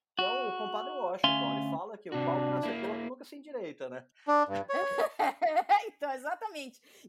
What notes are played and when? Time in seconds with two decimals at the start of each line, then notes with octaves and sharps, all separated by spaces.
0.19 F#4
1.24 D2 C#4 E5 F5 G#5 C6
2.12 C3 D4 F#4
2.63 A#3 E4
4.28 D4
4.49 G2
4.69 C#5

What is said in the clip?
Que é o compadre Washington. Ele fala que o pau que nasce torto nunca se endireita, né? então, exatamente.